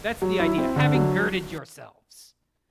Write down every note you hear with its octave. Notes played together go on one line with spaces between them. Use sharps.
F#3
E4
C4
D3
F#3